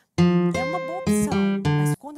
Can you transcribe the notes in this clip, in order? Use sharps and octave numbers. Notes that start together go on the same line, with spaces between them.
F3
C5
G#3
G3
D3